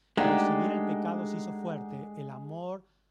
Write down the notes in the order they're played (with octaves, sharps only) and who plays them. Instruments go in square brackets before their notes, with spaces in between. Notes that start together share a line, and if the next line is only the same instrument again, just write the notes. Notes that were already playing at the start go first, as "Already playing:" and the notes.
[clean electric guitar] G#3 [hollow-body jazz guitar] A3 D4 [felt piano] D#4 F#5 A#5 [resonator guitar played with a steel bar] G4